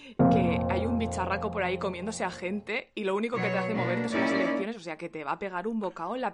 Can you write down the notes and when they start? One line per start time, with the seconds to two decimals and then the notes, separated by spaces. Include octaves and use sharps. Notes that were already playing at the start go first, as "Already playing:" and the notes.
0.19 F1 F2 A#2 F5
3.34 B2 F#3 C#5
3.73 B2 A#3 D4
4.10 A#2 A#3 C#4 D#4 E4 D5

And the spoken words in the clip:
que hay un bicharraco por ahí comiéndose a gente y lo único que te hace moverte son las elecciones, o sea que te va a pegar un bocado en la